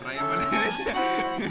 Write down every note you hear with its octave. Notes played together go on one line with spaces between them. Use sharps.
C#4 A4 E5
G#5 A5
E4 F#4 C5 F#5